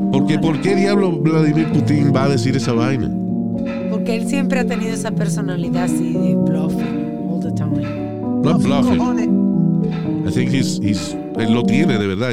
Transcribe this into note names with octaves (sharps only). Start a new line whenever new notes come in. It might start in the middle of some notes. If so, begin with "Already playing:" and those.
Already playing: G3 A#3 D#4
D3
C4
F4
A3
E3
A#3
A2
F3
A2
A#3
D#4
F#3
A#2
C#4
F#3
A#3
F#3
A3
C#3
E3
C#3
B3
D#4
F#3
D#3
A#3
D4
F#3
A2
D4
F#4
B3
G3
B3
E4
G3
E3
A3
D#3
F#3
D#3
D4
F#4
A#3
G3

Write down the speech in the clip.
Porque, Ojalá. ¿Por qué diablo Vladimir Putin va a decir esa vaina? Porque él siempre ha tenido esa personalidad así de bluffing, ¿no? all the time. Not No, bluffing. cojones. I think he's, he's, él lo tiene de verdad.